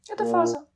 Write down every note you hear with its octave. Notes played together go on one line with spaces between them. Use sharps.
A#2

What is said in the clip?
Это фаза.